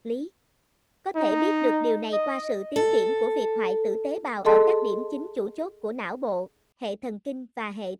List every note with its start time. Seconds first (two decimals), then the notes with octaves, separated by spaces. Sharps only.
1.15 D#4
2.13 D#5
2.76 A4
4.45 G#4 A4 D#5 A5 C6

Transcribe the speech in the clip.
lý. Có thể biết được điều này qua sự tiến triển của việc hoại tử tế bào ở các điểm chính chủ chốt của não bộ, hệ thần kinh và hệ